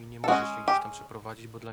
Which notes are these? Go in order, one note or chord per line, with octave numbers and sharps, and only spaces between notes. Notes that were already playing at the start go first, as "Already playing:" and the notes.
A4
G#3 C#4 F#4 G#4
G4